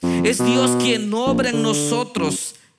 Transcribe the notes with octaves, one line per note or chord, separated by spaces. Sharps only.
F2
B2
A#1
D3
F#2